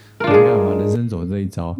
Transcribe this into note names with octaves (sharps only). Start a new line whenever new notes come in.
G#3 D4 F4 G#4 A#4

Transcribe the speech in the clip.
我在干嘛，人生走这一招。